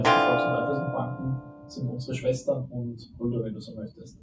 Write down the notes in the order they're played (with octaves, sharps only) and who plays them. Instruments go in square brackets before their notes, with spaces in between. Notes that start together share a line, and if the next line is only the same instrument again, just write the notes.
[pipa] D3 E3 C4 F4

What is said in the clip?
Also die Volks- und Raiffeisenbanken sind unsere Schwestern und Brüder, wenn du so möchtest.